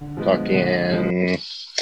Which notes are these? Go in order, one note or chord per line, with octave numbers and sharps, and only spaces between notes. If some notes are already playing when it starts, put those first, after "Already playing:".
Already playing: D3
F3 G#3 B3
D3
F3 G#3 B3